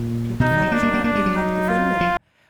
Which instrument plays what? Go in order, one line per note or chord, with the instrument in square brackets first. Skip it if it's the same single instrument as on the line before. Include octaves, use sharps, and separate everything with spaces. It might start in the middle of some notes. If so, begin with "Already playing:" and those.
Already playing: [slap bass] A#2
[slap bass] B2 [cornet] D#4
[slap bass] D#3
F#3
[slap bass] A#3 [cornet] D4
[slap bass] A#3
A#3
[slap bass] A#3 [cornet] D4
[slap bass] G#3
F#3
[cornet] D#4
F4
[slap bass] F3